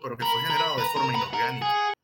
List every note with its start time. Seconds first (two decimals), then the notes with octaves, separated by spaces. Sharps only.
0.22 A#4 B5
0.50 A#4
0.78 B4 A#5
0.97 A#4
1.15 B4
1.34 A#4 F#5
1.62 G#4